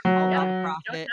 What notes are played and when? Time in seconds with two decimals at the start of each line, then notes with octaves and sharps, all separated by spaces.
0.05 F#3